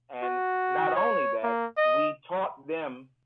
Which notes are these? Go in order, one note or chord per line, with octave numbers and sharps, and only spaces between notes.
F#4
C#5
A#3
D#5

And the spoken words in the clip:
And not only that, we taught them